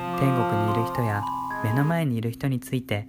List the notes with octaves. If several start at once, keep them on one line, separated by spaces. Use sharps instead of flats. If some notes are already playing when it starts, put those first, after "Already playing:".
Already playing: F3 E7
D6
A5
C6
G#5
B5
G#3 G#6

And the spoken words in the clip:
天国にいる人や目の前にいる人について